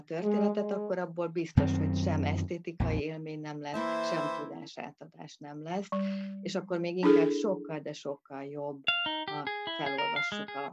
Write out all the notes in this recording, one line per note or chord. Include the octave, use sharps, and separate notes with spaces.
G#3
G#3
F#2 D#3 C4
A#1 F2
E3 A#3 E4 C5 E5 A5
G3
D4 E4 G#4 A4
F5
D#4
G4
G#4
E4
G#4
A#4
F5
G#3
G#4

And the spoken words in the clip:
történetet, akkor abból biztos, hogy sem esztétikai élmény nem lesz, sem tudásátadás nem lesz, és akkor még inkább sokkal, de sokkal jobb, ha felolvassuk a